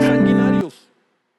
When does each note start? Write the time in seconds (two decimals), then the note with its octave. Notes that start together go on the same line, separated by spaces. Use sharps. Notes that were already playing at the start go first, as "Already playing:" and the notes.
Already playing: C3 A3 D4
0.20 G3